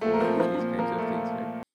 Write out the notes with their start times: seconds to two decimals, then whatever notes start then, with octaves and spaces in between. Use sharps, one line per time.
0.01 A#2 A3 A4
0.14 A#4
0.20 F3 C4 C5
0.40 F3
0.59 A#2
0.78 F3 A#3 A#4
0.98 A#2 A3 A4